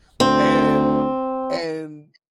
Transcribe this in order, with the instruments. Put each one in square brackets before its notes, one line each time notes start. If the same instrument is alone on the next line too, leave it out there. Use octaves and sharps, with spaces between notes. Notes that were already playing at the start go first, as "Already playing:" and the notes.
[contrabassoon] D2 [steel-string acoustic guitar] C4